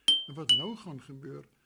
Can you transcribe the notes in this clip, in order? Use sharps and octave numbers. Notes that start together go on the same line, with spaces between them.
G7
F#7